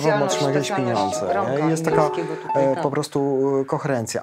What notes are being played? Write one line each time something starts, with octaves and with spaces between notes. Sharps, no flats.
F#4 A4 D#5
D4 F5 F#5 A5
D#5
A#4 F5
F#4 G#4 A5
A5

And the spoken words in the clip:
specjalność, otrzyma jakieś specjalność pieniądze. Nie? Jest taka tutaj, e, tak. po prostu e, koherencja.